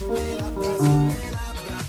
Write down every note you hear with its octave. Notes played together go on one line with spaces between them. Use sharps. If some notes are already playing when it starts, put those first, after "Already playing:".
Already playing: G3
A#3
D#4
G3
D3